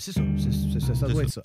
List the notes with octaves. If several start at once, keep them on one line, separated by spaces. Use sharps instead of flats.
D#2 D3 G3
C2 A#2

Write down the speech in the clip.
C'est ça. C'est, Mm. c'est ça. Ça C'est doit ça. être ça.